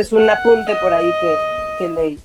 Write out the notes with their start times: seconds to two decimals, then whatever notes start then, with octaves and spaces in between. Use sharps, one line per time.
0.18 F#5
0.70 D#5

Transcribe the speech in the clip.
es un apunte por ahí que, que leí.